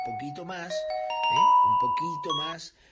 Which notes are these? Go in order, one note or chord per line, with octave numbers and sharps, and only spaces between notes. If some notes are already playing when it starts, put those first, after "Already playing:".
Already playing: F#5
D#5
F#5
A#5
A#5
B5
C#6